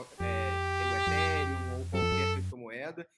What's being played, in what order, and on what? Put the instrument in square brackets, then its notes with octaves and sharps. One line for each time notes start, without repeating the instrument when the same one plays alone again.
[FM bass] F2 [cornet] G4
[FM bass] F2
[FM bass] F#2 [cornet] A4
[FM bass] F2
F#2